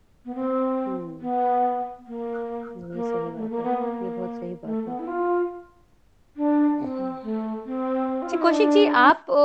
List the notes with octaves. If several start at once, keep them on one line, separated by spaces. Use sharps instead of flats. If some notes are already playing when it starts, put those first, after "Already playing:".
B3
C4
B3
A#3
A#3
A3
A#3
B3
A#3
A3
B3
E4
F4
D4
C4
A3
C4
F4
E4
D#4
D4
D4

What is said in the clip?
हम्म। ये सही बात है। ये बहुत सही बात है। अच्छा कौशिक जी, आप